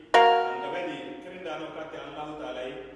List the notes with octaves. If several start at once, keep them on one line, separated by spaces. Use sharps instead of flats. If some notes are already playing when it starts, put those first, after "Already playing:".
A#3 F#4 A#4 F5